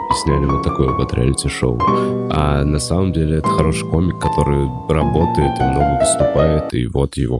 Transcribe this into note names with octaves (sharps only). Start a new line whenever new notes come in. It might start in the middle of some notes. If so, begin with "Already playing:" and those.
Already playing: A#5 B5
B5
C#3 F3 C6
C#6
D6
C#6
C6
B2 G3 C#6
A2 E3 G3 C6
A5
A#2 F3 G#5
A5
G5
F#5
F5
E5
D5
D#5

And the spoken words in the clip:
и сняли вот такое вот реалити-шоу. А на самом деле это хороший комик, который работает и много выступает, и вот его